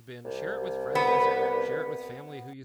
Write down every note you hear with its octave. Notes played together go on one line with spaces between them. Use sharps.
C2
B3